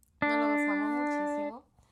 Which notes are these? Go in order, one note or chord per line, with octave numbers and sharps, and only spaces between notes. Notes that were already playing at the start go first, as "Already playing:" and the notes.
D4